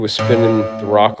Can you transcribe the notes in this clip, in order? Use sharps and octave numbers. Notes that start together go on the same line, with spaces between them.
A2